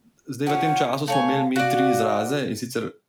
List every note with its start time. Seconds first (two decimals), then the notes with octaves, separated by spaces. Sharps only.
0.47 F3 C#4 F#5
1.08 A3 C#5 F5 G#5
1.56 F#4 D5 F5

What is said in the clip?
zdaj, v tem času smo imeli mi tri izraze in sicer